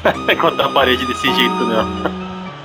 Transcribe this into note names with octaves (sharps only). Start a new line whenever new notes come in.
C2 D#6
G#2 F#3